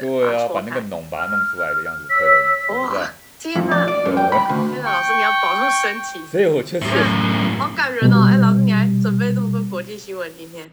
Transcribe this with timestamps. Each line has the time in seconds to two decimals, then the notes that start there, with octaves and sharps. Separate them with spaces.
1.17 F6
2.10 C#5 E6 B6
3.56 F2
3.71 D5
3.88 D5
4.05 F#2
4.17 G5
4.32 B5
4.49 D2
4.86 G5 C#6
6.82 F#2 A2
8.02 B2 G3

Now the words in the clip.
对啊，把那个脓把它弄出来的样子，可能。哇。天呐！对，天呐，老师你要保重身体。所以我就是，好感人哦！哎，老师你还准备这么多国际新闻今天？